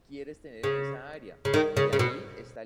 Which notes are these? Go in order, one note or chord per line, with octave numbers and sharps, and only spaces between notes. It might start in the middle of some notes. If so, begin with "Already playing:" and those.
C#3
C#3
D#3
C#3
C#3
B2